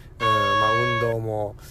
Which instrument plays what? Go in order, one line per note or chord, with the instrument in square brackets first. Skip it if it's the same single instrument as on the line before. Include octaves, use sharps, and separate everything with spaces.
[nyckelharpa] C#5 C#6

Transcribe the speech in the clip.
うん、まあ、運動も